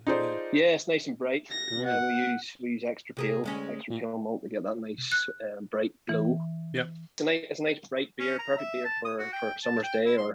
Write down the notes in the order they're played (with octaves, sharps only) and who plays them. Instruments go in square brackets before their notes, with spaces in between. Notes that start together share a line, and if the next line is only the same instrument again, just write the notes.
[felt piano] D#4 F4 G#4 A4 C5 D5
[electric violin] A#6
F#5
[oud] C3 G#4 A#4
D2 G#3 C#4
[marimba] F#6
E3
[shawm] C#4
A#5
E5
A5
D#6
F#4
G5
A5
G5
E4
C6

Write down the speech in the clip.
Yeah. Yeah, it's nice and bright. Yeah, Mm. we use we use extra pale, extra Mm. pale malt to get that nice um, bright glow. Yep. It's a nice, it's a nice bright beer, perfect beer for for summer's day or,